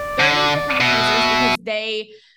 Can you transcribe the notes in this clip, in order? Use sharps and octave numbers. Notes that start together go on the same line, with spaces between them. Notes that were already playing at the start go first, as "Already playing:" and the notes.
Already playing: D5
D3
D5
B2 E5